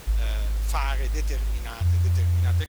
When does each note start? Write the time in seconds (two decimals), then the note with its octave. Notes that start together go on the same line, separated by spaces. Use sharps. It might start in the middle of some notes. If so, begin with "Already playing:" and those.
0.07 G#1
1.80 F2